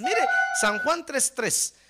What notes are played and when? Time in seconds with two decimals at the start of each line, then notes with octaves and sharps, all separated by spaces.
0.04 F#5
0.12 F5
0.20 G5
0.28 F#6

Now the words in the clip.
Mire, San Juan 3.3,